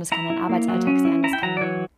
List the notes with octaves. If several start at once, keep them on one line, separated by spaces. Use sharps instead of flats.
E4 A#5
E4
A#3
F#3
C#4
E4
E4 A#5
G5
F#3 A#5
D5
E3 C#5